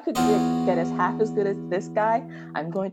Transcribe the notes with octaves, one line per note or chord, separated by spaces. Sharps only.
E2 F4 F#4 C5 C#5 D#5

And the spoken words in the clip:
could get, get as half as good as this guy, I'm going